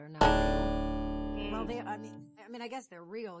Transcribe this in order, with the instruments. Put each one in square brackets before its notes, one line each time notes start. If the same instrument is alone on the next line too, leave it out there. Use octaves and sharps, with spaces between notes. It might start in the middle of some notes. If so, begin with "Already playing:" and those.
[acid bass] D1 [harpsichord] A2 [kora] D4 [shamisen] D#4 G#4 A4